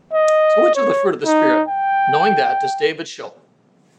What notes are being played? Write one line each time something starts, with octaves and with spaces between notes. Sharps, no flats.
D#5
C#5
D#4
G5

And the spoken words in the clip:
So, which of the fruit of the Spirit, knowing that, does David show?